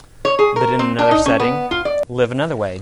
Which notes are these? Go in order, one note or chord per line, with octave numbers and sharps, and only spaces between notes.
C#5
G#4
A#4
C4
D4
D#4
C#4
B3
F4
D5